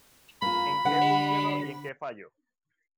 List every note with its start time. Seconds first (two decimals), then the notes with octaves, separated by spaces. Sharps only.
0.42 A#3 F4 B5
0.85 D3 F#5